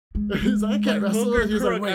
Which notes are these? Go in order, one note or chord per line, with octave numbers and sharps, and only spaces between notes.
G#3
G#3
A3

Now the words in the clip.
he's like, I can't like, wrestle. He's crook, like, wait.